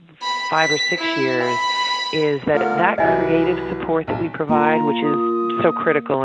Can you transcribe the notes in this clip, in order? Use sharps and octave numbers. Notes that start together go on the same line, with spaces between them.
B5
B6
E4
B5
D3 A3 B3 F4 A#4
C2 E3 F#3 B4 D#5 E5 G#5
B1
A#3 F4 A#5
D#6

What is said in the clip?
5 or 6 years is that that creative support that we provide, which is so critical